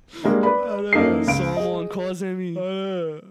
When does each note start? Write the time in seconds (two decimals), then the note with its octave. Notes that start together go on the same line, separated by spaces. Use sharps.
0.24 G3 G#3 A#3 D4
0.43 B4 D5 B5
0.93 F#2 A#3 D#4 A4 C7
1.27 C#2 D7
1.57 G#4 D#5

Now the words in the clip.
آره. سامان کاظمی آره.